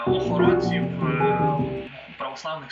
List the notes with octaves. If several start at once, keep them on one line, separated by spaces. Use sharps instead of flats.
C2 F#4
A#2 F3
F4
C2 F#4
A#2 F3
F1
D#2 C#3
F1 G#4
D#2 C#3
C2